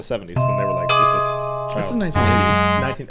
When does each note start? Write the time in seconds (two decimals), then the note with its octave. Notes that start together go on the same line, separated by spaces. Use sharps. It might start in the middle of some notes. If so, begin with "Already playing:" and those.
0.36 C3 D#5 E5 C6
0.89 G#4 D6 D#6
2.15 F#2 F#3 G#3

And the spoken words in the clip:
70s when they were like, "It's this child." is 1980. fine. 19.